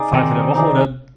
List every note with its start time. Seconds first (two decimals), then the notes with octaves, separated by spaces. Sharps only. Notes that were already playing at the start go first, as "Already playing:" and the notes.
Already playing: D#4 G#4 D5
0.12 C3 D#3 C4
0.55 D#4 G#4 D5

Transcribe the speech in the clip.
Pfeife der Woche. Oder